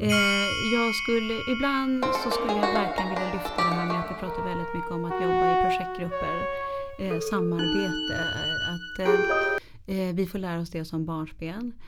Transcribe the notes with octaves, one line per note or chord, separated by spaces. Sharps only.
C#6 F6 C7 C#7 D#7 F#7
C4
A4
A#3
G#4
F#4
F5
A#5
D4
A4
G4
F#5
A3
A#4
F#4
C#5
A4
D#4 F#6
F4 G4 G#4 G5
C#5 D#5 D#6